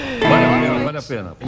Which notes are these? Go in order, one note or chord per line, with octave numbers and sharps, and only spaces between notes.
B2 D#3 E4 A4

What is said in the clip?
Vale a Boa pena, noite. vale a pena.